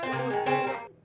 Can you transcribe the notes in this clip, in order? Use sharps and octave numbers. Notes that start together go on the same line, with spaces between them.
C4
C3 A#3
D#3 G#3
C#3 C4
G3 A#3